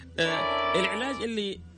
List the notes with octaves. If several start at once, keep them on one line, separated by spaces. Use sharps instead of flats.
C#4 D4 E4 A4 A#4 D5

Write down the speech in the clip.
آه العلاج اللي